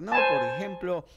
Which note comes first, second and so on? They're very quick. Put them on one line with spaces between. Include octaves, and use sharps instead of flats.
A5 G#5 C5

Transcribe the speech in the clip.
¿no? Por ejemplo,